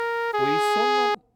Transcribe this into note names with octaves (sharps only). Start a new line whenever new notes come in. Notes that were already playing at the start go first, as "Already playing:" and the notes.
Already playing: A#4
G#4